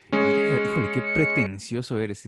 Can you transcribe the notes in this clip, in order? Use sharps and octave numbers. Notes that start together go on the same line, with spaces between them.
G#3 C#4 C#7
C#7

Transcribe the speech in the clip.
Mira, híjole, qué pretencioso eres.